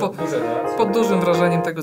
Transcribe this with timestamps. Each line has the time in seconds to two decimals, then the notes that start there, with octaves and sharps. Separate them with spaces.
0.18 D#4 G#4
0.41 F4 A#4
0.64 G#4 C5
0.88 F4 A#4
1.02 A#4
1.11 G#4 C5
1.29 G#4
1.34 F4 A#4
1.49 G#4